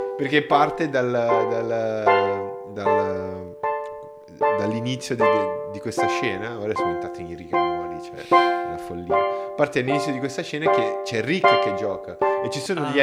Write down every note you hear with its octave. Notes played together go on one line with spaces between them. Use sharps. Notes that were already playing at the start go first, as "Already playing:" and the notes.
Already playing: G4 B4
G4 B4 F5 A5 C6
G4 B4 F5 A5 C6
G4 B4 F5 A5 C6
A4 D5 A5 C6
A4 D5 A5 C6
A4 D5 A5 C6
A4 D5 A5 C6
F4 C5 G5 C6
F4 C5 G5 C6
F4 C5 G5 C6
F4 C5 G5 C6
G4 D5 F5 C6
G4 D5 F5 C6
G4 D5 F5 C6
G4 D5 F5 C6
G4 D5 A5 C6